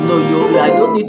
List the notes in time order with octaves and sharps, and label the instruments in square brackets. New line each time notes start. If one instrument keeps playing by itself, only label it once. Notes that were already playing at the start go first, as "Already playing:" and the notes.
Already playing: [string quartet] A#2 G3 A#3
[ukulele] A4
C5
F4
E4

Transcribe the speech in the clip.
know you i don't need